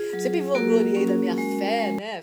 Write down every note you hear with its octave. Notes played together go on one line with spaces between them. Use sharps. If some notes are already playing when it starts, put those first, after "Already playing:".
Already playing: F4 G#4
F#3
A#3 F#4 A#4
C#4
G#3
G#3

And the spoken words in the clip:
sempre vangloriei da minha fé, né?